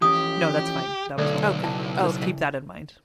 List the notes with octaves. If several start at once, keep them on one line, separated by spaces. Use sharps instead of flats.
E3 F3 C#4 G4 D#6
B1 D3 A3 A4 D5
C#3 E4 A5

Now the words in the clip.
No, that's fine. That was normal. Okay. Just okay. keep that in mind.